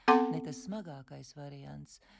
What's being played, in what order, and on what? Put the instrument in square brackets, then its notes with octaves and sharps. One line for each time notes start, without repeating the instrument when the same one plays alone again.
[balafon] B3 C4 A4 F#5 C6 D6